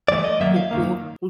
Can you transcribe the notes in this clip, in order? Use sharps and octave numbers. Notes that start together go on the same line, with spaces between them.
G2 E3 A3 D5
D#5
F#2 D#3 F#3 A#3 E5
F5
F#2 D#3 F#3 A#3